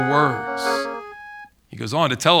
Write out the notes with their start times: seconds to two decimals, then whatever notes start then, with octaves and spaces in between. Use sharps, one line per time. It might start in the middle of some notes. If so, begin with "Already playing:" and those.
Already playing: G#4 F#5
0.10 A#3
0.29 A#3
0.47 C#4
0.65 G#4 G#5
0.84 A#3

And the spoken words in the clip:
words. He goes on to tell